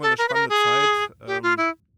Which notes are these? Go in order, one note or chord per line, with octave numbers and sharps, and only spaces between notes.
A4
A#4
B4
A#4
G#4
G4
F4
E4